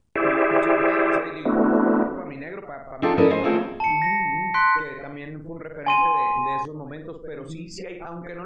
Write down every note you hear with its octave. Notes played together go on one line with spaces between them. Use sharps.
E4 G4 G#4 C5 D5 E5
A3 B3 C4 D4 E4 F#4
C4 D4 D#4 F4 G#4 A4
C#4 E4 A4 A#4 D5 D#5
G#4 C5 D#5
A3 A#3 C4 C#4 F4 G#4
A5 C#7
A#6 C#7
C6 F#6 B6 D7
G#5 C6 D#7